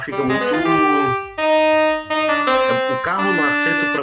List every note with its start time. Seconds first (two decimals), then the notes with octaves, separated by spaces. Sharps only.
0.12 G3
0.29 G#3
0.41 B3
0.53 F4
0.65 G4
1.38 D#4
2.10 D#4
2.29 D4
2.47 C4
3.19 D4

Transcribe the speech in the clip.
fica muito. É, o carro no acerto, para